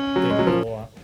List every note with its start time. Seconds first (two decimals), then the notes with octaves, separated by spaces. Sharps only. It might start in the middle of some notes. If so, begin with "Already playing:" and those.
Already playing: C#4
0.16 F#3
0.30 G#3
0.39 F#3
0.47 F3